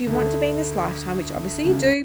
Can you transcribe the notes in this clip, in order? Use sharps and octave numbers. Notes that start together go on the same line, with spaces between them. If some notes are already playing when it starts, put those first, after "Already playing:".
D2 D3
C#2 C#3